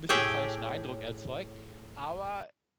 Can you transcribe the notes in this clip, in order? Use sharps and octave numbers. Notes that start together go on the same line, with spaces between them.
A2 G4 G#4 C#5 E5 G5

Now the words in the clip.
bisschen einen falschen Eindruck erzeugt. Aber